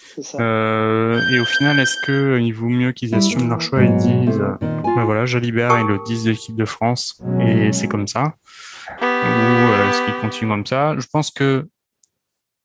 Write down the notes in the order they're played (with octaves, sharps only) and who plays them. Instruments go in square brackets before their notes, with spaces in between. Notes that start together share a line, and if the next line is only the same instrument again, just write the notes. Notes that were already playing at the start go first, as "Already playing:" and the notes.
[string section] G6
[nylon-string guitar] G3 E4
E3 A#3
G#2 B2 F3 F#3
C3 A3
A#2 D#3 C4
F4 G#5
[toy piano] G4 A#4 G5 A5 C#6 D#6
[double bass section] B2 F#3 G#3 C#4
[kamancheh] B3 G4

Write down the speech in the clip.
Euh, et au final, est-ce que il vaut mieux qu'ils assument leur choix et disent, ben voilà, Jalibert est le 10 de l'équipe de France et c'est comme ça, ou est-ce qu'ils continuent comme ça Je pense que